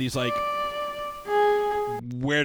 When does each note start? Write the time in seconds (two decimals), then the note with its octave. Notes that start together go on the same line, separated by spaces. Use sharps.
0.17 D5
1.27 G#4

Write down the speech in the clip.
he's like, "Where